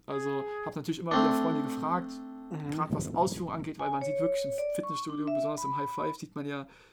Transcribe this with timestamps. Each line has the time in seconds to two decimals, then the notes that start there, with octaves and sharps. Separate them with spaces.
0.11 G#4
1.11 A3 C4 D4
3.79 G#5
4.01 C#5
4.58 D5
4.83 C#6
5.10 D4
5.27 E5
5.58 B5